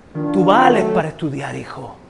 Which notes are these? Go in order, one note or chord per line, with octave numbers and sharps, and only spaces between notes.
D#3 D4 F4
D#3 F#3 A3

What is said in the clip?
Tú vales para estudiar, hijo.